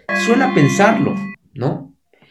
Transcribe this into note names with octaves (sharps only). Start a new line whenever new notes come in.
G3 F4 D5 C#6 B6 D#7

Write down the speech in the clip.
suela pensarlo, ¿no?